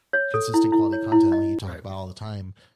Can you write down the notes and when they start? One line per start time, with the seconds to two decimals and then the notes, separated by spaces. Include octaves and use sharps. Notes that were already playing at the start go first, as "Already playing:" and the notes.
0.13 C#5
0.34 A4
0.54 E4
0.72 E4
0.93 C#5
1.12 E4
1.32 D#5